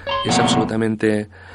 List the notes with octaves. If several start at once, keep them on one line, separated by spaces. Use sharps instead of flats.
C#5 A#5 C6
E2 A2 C3 F#3 A#3 F#5